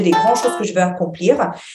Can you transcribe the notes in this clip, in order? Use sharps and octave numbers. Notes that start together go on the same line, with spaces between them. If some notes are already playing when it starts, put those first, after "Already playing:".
G3 A4
E3
E3 F4